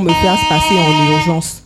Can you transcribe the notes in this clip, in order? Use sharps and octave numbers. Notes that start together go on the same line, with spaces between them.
D#4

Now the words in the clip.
me fasse passer en urgence.